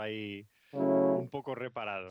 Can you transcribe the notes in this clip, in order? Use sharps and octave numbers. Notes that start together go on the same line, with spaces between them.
C#3 F#3 A3 C#4 E4